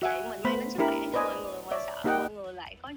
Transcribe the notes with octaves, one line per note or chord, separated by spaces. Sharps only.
F#4 E5 F#5 G#5
A3 B3 C5 B5
D4 E4 G4 A#4 B5
B4 C5 D5 D#5 G#5
C#5 D5 E5
A#3 D#4 G4 D#5 F#5 G5